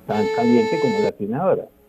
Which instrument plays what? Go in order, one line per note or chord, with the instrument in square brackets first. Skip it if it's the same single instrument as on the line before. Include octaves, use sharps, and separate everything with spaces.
[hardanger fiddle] A4